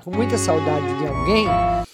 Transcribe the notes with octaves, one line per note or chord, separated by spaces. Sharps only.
G2 C#4 F#4 G#4
A#1 E2 C#6
G#1 F3 E4 F5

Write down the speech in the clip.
com muita saudade de alguém,